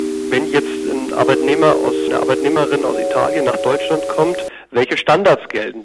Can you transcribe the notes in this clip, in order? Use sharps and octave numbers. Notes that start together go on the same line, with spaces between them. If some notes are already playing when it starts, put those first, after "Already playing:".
Already playing: B3 D#4 G4
D#4 G4 A#4
E4 G#4 C#5 F#5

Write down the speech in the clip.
wenn jetzt ein Arbeitnehmer aus eine Arbeitnehmerin aus Italien nach Deutschland kommt, welche Standards gelten